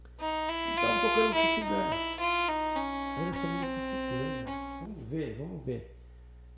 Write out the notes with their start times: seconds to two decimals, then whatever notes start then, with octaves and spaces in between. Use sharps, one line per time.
0.21 D#4
0.49 E4
0.78 F4
1.34 E4
1.63 D#4
1.92 E4
2.20 F4
2.48 D#4
2.76 C#4
3.34 C#4
3.63 C4
4.48 C#4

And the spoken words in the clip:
e tava tocando música cigana. Aí nós falamos música cigana. Vamos ver, vamos ver.